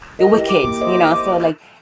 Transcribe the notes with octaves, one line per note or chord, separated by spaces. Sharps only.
A#4 D#5
E4 G4
D6
A#3
C5 D#5 E5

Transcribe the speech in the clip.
The wicked, you know. So like